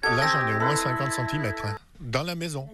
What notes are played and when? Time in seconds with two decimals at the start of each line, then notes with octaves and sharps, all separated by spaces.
0.03 F#4 G4 A4 C#5 D#5 G#6
0.22 C4 G4 G#5 E6 A#6
0.60 E4 A4 B4 C6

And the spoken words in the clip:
Là, j'en ai au moins 50 cm hein, dans la maison.